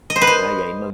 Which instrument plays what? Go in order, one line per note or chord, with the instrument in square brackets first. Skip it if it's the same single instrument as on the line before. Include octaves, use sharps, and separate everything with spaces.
[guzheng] D#5
C5
B4
C5